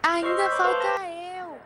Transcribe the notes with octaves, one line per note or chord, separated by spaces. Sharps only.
F6 C7
C5 D#5 C6 C#6 E6 C7
C#6 E6 G6 G#6 B6 C7
C#5 B5 D6
B4 C5 F5 A5 B5 C6
A5 C#6 F6 A#6